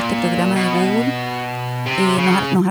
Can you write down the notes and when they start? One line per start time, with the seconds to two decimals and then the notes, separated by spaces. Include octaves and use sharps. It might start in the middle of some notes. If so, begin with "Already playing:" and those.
Already playing: A#2
0.56 B2
1.86 C3
2.18 C#3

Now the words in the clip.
este programa de Google, eh, nos, ha,